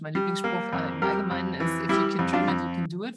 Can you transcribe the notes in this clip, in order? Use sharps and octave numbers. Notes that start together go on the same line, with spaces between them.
G3
A#3
F2
G3 G4 A#4
F2
E3
G3 E4 G4
F2
D4 F4
F2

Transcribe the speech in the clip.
Mein Lieblingsspruch äh, im Allgemeinen ist, if you can dream it, you can do it